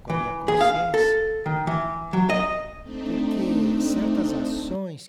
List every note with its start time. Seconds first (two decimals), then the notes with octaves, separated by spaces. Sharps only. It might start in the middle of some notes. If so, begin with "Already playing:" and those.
0.10 E3
0.48 G#4
0.61 F5
0.94 A4
1.46 D#3
1.67 E3
2.13 F#3
2.30 D#5
2.83 A3 C4 D4 D#4